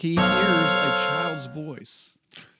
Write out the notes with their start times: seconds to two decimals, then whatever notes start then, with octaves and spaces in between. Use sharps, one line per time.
0.17 B1 A4 C5 C#5 F5